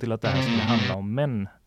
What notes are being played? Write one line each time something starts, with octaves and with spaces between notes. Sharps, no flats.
C3
C3
A#2
A2
A#2
B2